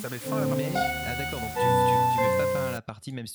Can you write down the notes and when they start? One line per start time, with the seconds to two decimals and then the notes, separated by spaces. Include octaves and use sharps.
0.21 D3 C4
0.75 D#2 F#5
1.56 F#2 B2 B4 A5
2.18 F#2 C5